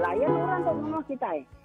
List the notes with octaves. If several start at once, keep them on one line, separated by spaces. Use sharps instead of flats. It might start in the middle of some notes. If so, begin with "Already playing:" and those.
Already playing: F#2 A4
D3 G#4 B4
A2